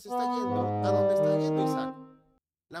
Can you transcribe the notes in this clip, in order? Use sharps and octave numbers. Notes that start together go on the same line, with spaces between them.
B3
G#2
G3
D#3
C4